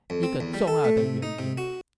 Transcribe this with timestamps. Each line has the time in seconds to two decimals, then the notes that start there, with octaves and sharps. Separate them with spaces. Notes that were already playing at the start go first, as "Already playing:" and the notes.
0.10 F2
0.23 C4
0.40 E2
0.54 G3
0.68 A4
0.84 A3
0.97 C3
1.23 D#4
1.39 C3
1.58 F#4